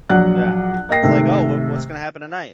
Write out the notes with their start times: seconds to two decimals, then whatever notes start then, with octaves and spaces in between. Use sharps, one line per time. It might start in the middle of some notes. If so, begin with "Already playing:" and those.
0.10 A#1 F#3 D5 F#5 F#6
0.89 A#3 D#5 G5 A#6 C7
1.03 G#2 C3 D#3 A3